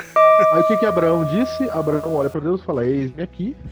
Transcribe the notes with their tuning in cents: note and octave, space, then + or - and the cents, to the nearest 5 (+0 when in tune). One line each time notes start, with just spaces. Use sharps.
D#5 +25 D6 +0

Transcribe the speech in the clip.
Aí o que que Abraão disse? Abraão olha pra Deus e fala: Eis-me aqui,